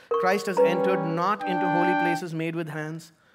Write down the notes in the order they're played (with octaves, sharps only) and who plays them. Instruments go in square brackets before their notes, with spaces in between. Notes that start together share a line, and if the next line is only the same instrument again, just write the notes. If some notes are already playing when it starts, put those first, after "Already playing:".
[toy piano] A#4 C#6
[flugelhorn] G3 [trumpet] C#4 [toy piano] B4 A#5
[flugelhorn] D4 [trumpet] G5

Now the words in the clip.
Christ has entered not into holy places made with hands,